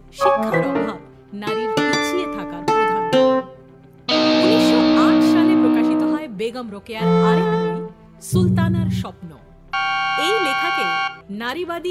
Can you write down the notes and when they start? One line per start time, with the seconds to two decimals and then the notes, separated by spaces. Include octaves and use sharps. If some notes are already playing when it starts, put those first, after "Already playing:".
0.21 C#5 G#5 D6 D#6
0.38 A3
0.52 E3 C5 B6
0.64 C#4
0.75 A3 D4 A#4
1.47 A4
1.77 D4
1.93 D6
2.68 A4
3.13 C4
4.09 B3 D#4
6.97 F3 A4
8.32 D#1 G#2 B2 F#3
9.73 G5 C#6 F6